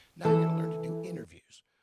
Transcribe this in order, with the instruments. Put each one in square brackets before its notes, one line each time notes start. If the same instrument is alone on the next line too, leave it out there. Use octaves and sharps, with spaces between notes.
[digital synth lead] E3 [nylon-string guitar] A4